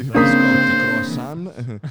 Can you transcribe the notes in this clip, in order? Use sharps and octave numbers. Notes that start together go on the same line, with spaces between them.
C#3 A#3 C4 D4 C5 D#6 B6